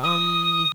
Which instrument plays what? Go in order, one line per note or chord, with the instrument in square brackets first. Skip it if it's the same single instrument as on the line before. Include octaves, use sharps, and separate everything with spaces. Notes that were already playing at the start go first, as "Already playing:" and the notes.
[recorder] D#6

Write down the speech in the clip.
um